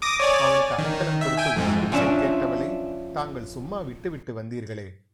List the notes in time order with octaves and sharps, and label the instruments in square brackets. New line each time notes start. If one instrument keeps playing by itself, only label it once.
[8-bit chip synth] D6 D#6 A#6
C#5 D5 G#5
D#3
E5
G5 G#5
F2 G#2
[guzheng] F3 C#4 D4 E5